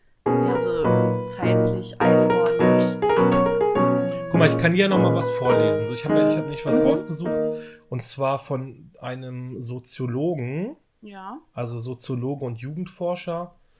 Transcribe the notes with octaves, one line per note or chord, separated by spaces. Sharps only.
B2 A#3 C#4 G#4
B4
A#4
A#2 F#3 A#3 D#4 B4
A#2 F#3 A#3 D#4
B2 F#3 B3 D#4 A#4
A#4
B2 F#3 B3 D#4
G#4
A#4
B2 F#3 C#4 B4
C#5
A#4
G#4
B2 F#3 C#4 C#5
A#2 G#3 C#4
A#2 G#3 C#4 B4
B4
B4
D#3 G#3 D#4 A#4
D#3 G#3 D#4
D#3 A#3 D#4
D#3 A#3 D#4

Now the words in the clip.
ja so zeitlich einordnet. Hm. Guck mal, ich kann hier noch mal was vorlesen. So, ich habe ja, ich habe nicht was Mhm. rausgesucht und zwar von einem Soziologen, Ja, also Soziologe und Jugendforscher.